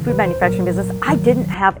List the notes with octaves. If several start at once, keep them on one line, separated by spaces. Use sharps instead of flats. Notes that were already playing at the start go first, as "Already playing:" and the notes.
Already playing: E2 C#3 E3
B4
C5
C2 A#2 F#3 A#4
G2 D#3 F#3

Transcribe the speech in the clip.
food manufacturing business, I didn't have